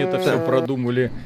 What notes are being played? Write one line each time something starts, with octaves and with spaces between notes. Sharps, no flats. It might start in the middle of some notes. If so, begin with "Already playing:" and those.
Already playing: F#3
D#3
E3